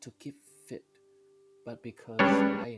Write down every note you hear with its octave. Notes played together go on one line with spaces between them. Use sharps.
G3 G#3 C#4 D4 B4 C#5